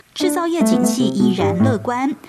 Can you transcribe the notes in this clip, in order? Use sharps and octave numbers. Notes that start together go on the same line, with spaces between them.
D4
A3
B3
A3
C3
B2
G2
A2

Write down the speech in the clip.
制造业景气依然乐观。